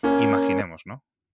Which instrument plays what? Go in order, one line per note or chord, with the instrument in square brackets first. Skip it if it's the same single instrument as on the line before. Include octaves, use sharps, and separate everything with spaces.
[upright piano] A#3 C#4